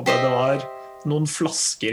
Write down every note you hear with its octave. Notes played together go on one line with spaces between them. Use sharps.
G4 C5 D#5 E5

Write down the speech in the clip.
måte det var noen flasker